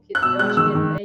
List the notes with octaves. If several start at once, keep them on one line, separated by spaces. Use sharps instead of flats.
F#6
B2 E6
G#3 F#6
F#6
D#3 E6
D#3